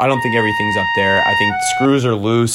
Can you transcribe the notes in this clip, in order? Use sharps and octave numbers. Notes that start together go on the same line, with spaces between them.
A#5
F#5